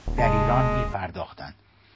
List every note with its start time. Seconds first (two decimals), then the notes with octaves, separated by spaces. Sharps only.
0.06 D#1
0.18 C3 G#3 A5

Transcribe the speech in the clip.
در ایران می پرداختند.